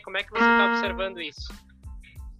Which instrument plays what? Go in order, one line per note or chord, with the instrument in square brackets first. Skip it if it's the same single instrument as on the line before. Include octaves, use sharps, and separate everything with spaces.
[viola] A#3